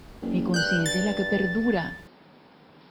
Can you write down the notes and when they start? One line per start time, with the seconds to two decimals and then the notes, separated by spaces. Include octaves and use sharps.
0.21 F#1
0.54 G2 F#6 G6
0.86 A6